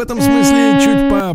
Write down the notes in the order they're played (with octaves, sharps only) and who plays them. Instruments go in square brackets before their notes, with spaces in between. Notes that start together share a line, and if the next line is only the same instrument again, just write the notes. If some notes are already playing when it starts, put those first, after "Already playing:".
[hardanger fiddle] C#4